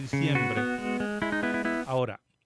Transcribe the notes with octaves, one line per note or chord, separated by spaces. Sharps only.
C#3
B3 F#4
B3
G#3
G#3
G#3 E4
D#4
B3 E4
E4
B3 E4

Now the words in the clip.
diciembre. Ahora,